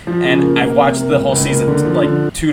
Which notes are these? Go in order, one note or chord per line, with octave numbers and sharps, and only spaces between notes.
F3
C#3
A#3
A#3
C3
A#3
C#2
C#2
A#3
D3
F3
D3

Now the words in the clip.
and I've watched the whole season like two